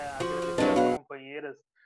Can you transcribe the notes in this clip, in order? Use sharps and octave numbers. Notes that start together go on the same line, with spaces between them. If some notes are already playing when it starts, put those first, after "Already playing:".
F3 F#4
F#4
C2 D3 F3 F#3 G#3 D4 B4 A5
B2 F5 F#5